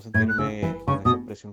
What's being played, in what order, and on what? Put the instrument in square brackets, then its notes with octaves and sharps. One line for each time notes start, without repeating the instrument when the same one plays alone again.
[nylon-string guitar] A2 [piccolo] G#6
[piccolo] F#6
[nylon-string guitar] C#3 [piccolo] E6
[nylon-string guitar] E3
[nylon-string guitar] C#3 [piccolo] C#6
[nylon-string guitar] B2 [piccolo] D#6